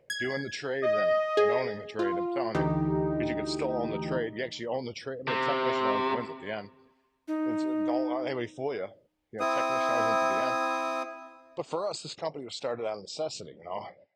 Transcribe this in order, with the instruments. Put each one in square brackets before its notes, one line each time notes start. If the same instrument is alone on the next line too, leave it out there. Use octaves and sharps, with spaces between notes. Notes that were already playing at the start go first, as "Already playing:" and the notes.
[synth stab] G#6
[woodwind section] D#5
[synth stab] G#4
[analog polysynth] F4
D2 E3 D#4 G4
[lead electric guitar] C3
[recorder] D#4
[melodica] C4 E4 D#6